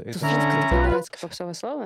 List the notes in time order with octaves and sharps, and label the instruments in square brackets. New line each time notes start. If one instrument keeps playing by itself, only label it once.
[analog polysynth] D3 [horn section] C#4 E4 A#5
[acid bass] B1 [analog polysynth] F4 B4